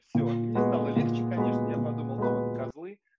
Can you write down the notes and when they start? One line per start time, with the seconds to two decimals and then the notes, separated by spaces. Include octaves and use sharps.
0.15 A#2
0.55 G#3 B3 F#4 B4
0.96 A#2
1.37 G#3 B3 F#4 B4
1.77 A#2
2.18 G#3 B3 F#4 B4